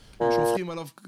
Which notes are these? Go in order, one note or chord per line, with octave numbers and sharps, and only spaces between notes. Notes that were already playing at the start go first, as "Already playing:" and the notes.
A#2